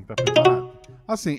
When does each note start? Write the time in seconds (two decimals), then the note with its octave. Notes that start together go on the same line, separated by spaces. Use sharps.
0.18 C5
0.27 G#4
0.36 D#4
0.45 F#4